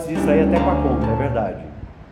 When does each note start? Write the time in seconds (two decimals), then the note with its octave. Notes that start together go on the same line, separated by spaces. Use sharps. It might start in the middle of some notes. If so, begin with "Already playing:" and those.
0.15 D2 G3 C#4 D4 E4
0.56 D3 F5 A#5
1.01 A#2 A5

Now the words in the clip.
se distrair até com a conta, é verdade.